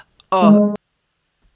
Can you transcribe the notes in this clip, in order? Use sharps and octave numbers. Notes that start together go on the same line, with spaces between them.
G#3